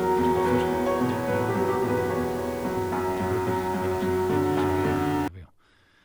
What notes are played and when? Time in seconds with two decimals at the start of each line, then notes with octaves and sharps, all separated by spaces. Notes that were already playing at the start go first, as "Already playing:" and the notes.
Already playing: E2 F#3 A#4
0.18 E2
0.36 C#5
0.45 E2 B4
0.72 E2
0.86 C#5
1.00 B2
1.28 F#3 B4
1.48 G4
1.55 F#3
1.68 G4
1.83 E2
1.89 B4
2.10 E2 C#5
2.37 E2
2.65 F#3
2.92 F#2
3.20 F#3
3.47 F#3
3.74 F#3
4.02 F#3
4.29 D3
4.57 F#2
4.84 D3